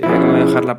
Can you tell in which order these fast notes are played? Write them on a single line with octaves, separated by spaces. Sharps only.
E4 F3 G#4 C#4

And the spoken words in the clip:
que me voy a dejar la